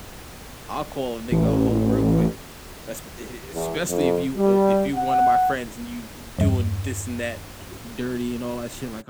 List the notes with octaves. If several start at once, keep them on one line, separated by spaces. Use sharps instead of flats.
A1
E2
F2
G3
F#5
E2 G2